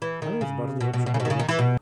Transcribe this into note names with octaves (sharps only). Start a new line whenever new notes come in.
E3
D#3
C#3
B2
B2
B2
C#3
B2
D#3
C#3
D#3
E3
B2